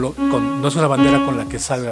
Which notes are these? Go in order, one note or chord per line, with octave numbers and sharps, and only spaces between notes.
C#4
C#4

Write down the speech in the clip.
lo, con- no es una bandera con la que salga